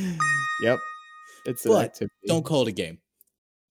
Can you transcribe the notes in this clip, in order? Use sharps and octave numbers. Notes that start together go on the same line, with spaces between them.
D#6 A#6